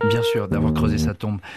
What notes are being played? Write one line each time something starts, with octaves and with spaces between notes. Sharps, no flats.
A#4
D#2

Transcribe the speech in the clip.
Bien sûr, d'avoir creusé sa tombe.